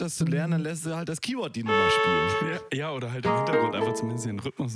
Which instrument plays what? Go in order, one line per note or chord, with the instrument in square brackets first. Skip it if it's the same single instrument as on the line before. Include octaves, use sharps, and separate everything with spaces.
[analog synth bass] E3
[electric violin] A4 C#5
[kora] G#3 A#3 D#5
[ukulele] D#4 F4 A#4
E4 A4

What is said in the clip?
hast zu lernen, dann lässt du halt das Keyboard die Nummer spielen. Ja, ja, oder halt im Hintergrund einfach zumindest den Rhythmus